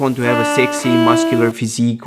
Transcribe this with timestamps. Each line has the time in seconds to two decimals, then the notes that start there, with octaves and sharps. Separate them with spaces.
0.23 D4
0.81 E4